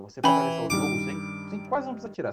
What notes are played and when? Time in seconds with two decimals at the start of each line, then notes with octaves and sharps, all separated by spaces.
0.24 E3 C#4 G#5 B5
0.70 G2 D#3 G3 D6